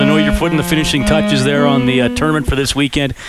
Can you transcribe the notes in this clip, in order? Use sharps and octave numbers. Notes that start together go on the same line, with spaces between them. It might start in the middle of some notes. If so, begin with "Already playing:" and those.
Already playing: G#3
F3
G#3
B3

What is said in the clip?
I know you're putting the finishing touches there on the uh, tournament for this weekend.